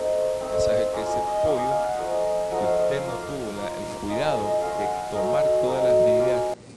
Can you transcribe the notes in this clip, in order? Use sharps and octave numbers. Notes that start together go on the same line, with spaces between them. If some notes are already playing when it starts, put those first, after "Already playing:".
Already playing: A3 C4 D#4 C5
A3 C4 D#4
A#3 C#4 F4
D#5
D#5
A#3 C#4 F4 F5
D#5
F5
F#5
F3 A3 D#4 D#5
F3 A3 D#4 F#5
F5
D#5
F5
A#3 F4
A#3 F4
A3 C#4 F4 D#5
D#5
D#5
D#5
A3 C#4 F4 F5
F#5
F5
F#3 A3 D#4 D#5
F#3 A3 D#4
A#3 C#4 F4 F5